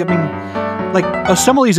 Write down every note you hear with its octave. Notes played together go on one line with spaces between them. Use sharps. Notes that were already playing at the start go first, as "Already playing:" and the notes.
Already playing: F#3
G2 E5
G2
A3 D5
F#3
E2 D5
E5
E2 F#5
G5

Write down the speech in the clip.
I mean, like Osemele's